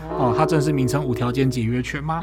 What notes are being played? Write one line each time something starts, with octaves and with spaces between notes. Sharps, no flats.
D#4 F4 F#4 A4 D#5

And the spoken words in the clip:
哦，它正式名称无条件解约权吗？